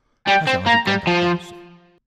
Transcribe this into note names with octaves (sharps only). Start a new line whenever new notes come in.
G3 G5
C4
A#3 A#5
G3
F3